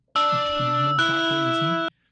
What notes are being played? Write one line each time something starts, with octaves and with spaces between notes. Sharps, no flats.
D4 E6
E4 F#6